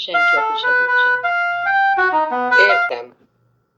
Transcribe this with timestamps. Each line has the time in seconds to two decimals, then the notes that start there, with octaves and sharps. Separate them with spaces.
0.14 F5
0.37 A4
0.63 B4
0.88 B4
1.24 F5
1.66 G5
1.98 F#4
2.12 D#4
2.31 B3
2.51 B4
2.69 F5